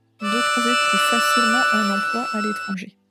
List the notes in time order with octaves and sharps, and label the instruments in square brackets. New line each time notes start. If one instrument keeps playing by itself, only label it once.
[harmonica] D5 [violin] E6 F#6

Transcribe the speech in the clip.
de trouver plus facilement un emploi à l'étranger.